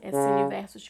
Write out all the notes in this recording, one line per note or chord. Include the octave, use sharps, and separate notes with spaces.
C#3